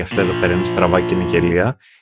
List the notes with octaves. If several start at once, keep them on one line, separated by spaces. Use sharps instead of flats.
A#2 F3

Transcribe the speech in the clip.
αυτά εδώ πέρα είναι στραβά και είναι γελία,